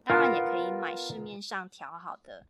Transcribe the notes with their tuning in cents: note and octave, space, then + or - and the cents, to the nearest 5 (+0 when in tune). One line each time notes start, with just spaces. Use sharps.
B3 +0 F4 +0 A#4 +0